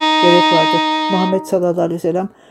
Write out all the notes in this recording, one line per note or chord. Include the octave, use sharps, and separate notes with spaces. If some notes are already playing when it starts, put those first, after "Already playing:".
Already playing: D#4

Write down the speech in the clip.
gerek vardır? Muhammed sallallahu aleyhi ve sellem